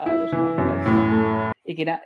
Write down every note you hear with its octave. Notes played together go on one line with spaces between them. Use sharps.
E4
E3
F#2
A2
A3